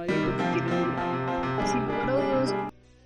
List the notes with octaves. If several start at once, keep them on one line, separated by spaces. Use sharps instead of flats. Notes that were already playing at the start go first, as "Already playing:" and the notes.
D#3 G3
C3
F3 C4
C3
F3 C4
C3
F3 C4
C3
F3 C4
C3
G3 D4 G#4
C3
G3 D4 G#4
C3
G3 D4 G#4
C3
G3 D4 G#4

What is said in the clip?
hábito que quieres lograr. Sin lugar a dudas,